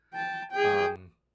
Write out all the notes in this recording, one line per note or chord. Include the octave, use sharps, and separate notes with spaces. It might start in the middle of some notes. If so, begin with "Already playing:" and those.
G5 A5
G#4 G5